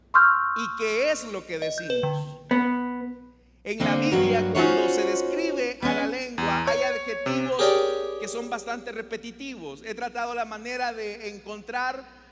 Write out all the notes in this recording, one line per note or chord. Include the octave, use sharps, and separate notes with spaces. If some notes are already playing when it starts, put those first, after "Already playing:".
C6 C#6 E6 F6 G6
D#5
G6
B4
D3
B3
D3 A#3 C4
G2 B2 F#3 A#3 F#4 A#4
C#4 D#4 F4 F#4 C5 C#5
B3 C#4
E2
C#5
C3
G4 G#4 A#4 C#5 D5 G5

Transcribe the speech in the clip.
y qué es lo que decimos. En la Biblia, cuando se describe a la lengua, hay adjetivos que son bastante repetitivos. He tratado la manera de encontrar